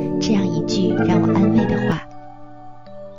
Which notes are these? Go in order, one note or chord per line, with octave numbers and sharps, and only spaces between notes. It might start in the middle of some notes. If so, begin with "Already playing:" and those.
Already playing: D3 F#3 A#3 D4
A#2 F3 A3 D4
F#5
A2 E3 A3 F5 G5
D#5 F5
D5 E5
D5 E5
B2 G#3 B3 G#5 A#5